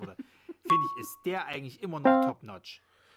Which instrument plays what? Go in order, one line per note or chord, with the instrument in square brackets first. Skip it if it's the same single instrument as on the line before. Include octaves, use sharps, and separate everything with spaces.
[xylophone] C#6
[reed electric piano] C4 F5